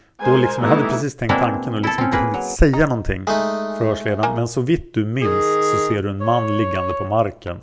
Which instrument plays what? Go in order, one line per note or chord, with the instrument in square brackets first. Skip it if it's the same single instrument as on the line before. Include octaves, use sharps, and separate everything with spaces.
[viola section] G#3 A#4 C5 G#5
E3 G3 A3 B3 D#4 E4
[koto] B2 G#3 A#3 C4 D4 E4
E4 A4
C4 C#4
A#3 G#4 B4
F#3
[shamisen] D#4
[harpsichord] G#3 A3 D#4 [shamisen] G#4
[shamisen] A#3 F#4 G#5
[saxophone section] D#3 G#4
C#5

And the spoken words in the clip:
Då liksom, jag hade precis tänkt tanken och liksom inte hunnit säga någonting. Förhörsledaren, men så vitt du minns så ser du en man liggande på marken